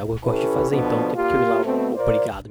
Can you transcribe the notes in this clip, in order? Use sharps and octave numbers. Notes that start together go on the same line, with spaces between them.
E3 C#4 E4 G4 A4 B4
B2 D3 F3 B3 D4
A#2 A#3 F4 G4
D2 B2 A3 B3 C4
F4 A#4 C5 D5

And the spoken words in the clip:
algo que eu gosto de fazer, então não tem porque eu ir lá obrigado,